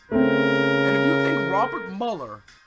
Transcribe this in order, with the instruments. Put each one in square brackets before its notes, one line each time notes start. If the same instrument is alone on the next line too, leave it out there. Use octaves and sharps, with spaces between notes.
[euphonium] C#3 [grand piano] A3 C4 [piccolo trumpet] A#4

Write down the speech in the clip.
And if you think Robert Mueller